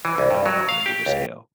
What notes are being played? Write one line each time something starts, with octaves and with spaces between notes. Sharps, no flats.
E3
C2
G2
F#3
F5
G4
C#2